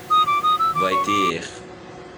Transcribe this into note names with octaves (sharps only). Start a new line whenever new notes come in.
D#6
D6
D#6
E6
D6
C#6
D6